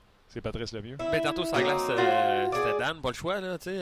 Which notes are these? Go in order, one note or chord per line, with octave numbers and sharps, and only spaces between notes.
E4
F#3 A#3 C4 D#4
F4 F#4 F5
G#4 D5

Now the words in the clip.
C'est Patrice Lemieux. Ben, tantôt, sur la glace, euh, c'était Dan, pas le choix, là, tu sais.